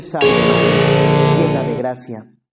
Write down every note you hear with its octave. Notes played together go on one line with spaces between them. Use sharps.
A#1 D3 G#4 C#5